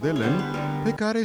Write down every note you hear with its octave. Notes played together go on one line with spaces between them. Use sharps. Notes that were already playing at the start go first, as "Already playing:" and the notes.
Already playing: E3 G#3
C#5
D3 G3 B3 C5
B4
D3 G3 B3 A#4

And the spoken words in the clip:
de lemn, pe care